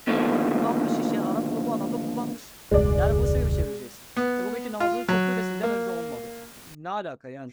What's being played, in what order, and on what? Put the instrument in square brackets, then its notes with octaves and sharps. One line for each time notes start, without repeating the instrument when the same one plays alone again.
[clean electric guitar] B2 D3 D#3 F3 A3 A#3
[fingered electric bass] E1 C#2 G2 [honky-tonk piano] G#3 D5
[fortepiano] B3
F4
F#3
A#3